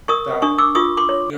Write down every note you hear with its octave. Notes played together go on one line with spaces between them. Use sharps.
A#4 C#6 D#6
D4 C#6 D#6
D6 E6
F4 C#6 D#6
C6 D6
C#5